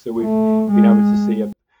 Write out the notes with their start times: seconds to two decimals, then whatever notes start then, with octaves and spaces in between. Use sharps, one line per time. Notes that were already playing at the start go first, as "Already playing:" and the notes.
0.20 A3
0.71 G#3